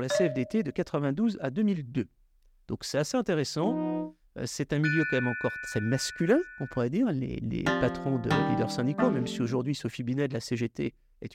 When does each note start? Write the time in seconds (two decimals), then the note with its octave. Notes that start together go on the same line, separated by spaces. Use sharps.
0.10 D5 D#5
3.61 F3 B3 D#4
4.84 F#6 A6 D7 D#7
7.66 F3 C4 G4 D5
8.30 D#3 G3 C#4 G4 G5
8.98 F3 A3 C4 G4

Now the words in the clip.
la CFDT de 92 à 2002. Donc c'est assez intéressant. Euh, c'est un milieu quand même encore très masculin, on pourrait dire. Les, les patrons de leaders syndicaux, même si aujourd'hui Sophie Binet de la CGT est